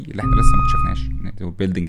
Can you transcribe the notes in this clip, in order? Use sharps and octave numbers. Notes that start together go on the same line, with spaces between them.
A1 C3 D#6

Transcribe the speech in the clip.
اللي إحنا لسه ما اكتشفناش building